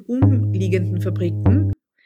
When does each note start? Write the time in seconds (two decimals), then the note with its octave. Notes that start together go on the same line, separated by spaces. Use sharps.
0.22 G#2
1.46 G2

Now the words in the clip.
umliegenden Fabriken,